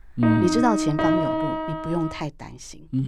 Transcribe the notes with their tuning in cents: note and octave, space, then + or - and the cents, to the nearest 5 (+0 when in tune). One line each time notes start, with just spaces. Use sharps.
D#4 +10
D#4 +30